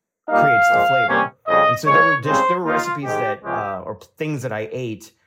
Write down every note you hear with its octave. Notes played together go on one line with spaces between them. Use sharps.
A#2 G3 A#3 D#4 F5
A#2 F3 G#3
C3 G3 A#3 C#4
F2 C#3 G3 D#5
A#2 F3 G#3 C#5
C#2 C#3 G3 C4 D#4 C5
D#2 D#3 A#3 D#4 F4
G#2 D#3 G#3 G4
C#2 C3 F3 G#3 C#4 G4